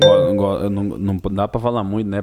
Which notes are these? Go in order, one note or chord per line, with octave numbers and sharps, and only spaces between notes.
C5